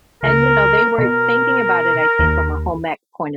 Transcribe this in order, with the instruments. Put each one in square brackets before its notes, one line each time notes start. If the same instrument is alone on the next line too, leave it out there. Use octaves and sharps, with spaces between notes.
[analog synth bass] C#2 [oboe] A#4
[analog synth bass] B2 [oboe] A#4
[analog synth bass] D#2